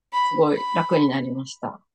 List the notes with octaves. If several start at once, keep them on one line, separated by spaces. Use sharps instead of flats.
B5
B5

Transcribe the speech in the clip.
すごい楽になりました。